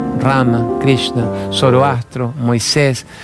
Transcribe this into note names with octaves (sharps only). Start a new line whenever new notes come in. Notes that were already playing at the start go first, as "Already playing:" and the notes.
Already playing: D2 D3 F3 A#3 C4 D4 C5
C4
F4
F4
G4
G2 G3
A#4